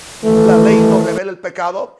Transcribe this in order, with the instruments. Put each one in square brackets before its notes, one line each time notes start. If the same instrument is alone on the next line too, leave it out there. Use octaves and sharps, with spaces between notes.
[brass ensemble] D#3 E3 A3